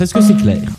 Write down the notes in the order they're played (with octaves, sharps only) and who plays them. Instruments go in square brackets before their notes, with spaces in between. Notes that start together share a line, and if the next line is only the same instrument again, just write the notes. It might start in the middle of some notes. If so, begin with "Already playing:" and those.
[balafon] G#3